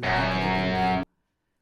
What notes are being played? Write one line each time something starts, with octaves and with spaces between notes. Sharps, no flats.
D#1 F#2